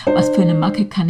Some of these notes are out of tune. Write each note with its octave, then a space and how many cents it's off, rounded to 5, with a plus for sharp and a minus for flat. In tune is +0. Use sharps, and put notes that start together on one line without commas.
D4 +45 C5 +0